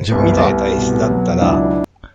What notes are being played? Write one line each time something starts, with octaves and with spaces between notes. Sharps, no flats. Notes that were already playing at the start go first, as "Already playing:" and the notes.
C2 A3 B3
C2
B2
F#3
C#2 D4 E4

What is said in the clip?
自分がみたいな体質だったら、